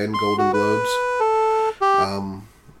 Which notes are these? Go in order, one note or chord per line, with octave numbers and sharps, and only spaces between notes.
C6
F#4
B4
A4
G4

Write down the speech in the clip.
and Golden Globes. Um,